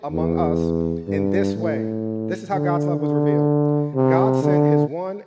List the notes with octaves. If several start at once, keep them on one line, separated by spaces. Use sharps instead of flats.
E2
G2
A2
D3
D3
C3
D3